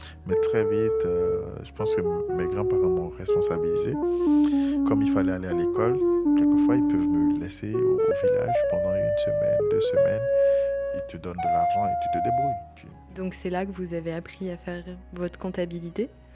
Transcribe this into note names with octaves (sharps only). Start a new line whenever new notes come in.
A4
A4
G#4
F#4
G#4
D4
F4
F4
D4
C#4
D4
C#4
F4
F#4
F4
D4
F#4
A4
C#5
B4
F5
D5
C#5
D5
G#4
A4
B4
C#5
F#5
F5